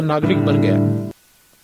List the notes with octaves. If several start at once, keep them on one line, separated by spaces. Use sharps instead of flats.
A2 D3 G3 E4